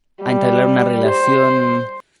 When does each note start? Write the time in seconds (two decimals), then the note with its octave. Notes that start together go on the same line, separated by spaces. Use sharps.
0.24 G3
1.08 C5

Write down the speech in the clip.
a entablar una relación,